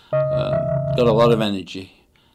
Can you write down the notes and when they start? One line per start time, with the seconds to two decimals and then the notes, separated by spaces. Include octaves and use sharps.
0.12 C#3 D#5
0.33 D2
0.53 E3 E5
0.72 C#3
0.91 D2
1.12 C#3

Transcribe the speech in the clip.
Um, got a lot of energy,